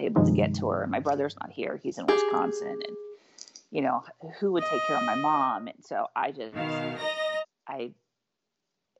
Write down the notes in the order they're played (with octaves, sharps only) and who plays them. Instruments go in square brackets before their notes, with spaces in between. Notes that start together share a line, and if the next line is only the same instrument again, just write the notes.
[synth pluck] G2 C3 D#3 F3 G#3 D#4
[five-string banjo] G4 G#4
[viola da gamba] D#5
[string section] B2 D#3 F5
D#5 A#5 A#6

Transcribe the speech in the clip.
able to get to her. And my brother's not here; he's in Wisconsin. And you know, who would take care of my mom? And so I just, I,